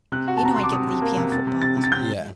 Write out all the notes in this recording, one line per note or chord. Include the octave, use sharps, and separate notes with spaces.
C3 F#6
F#4
A5
C3 A#5
C3 C6
D6
C3 D#6
C3
A#3
C3
C3 A6
C3
C3 A6
C3
A6
C3 G6